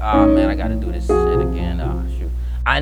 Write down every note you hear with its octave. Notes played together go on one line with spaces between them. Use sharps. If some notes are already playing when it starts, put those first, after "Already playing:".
A2 C#4 D#4
F3
A2
F3
F2 F#4 G#4
C3 F3
F2
C3 F3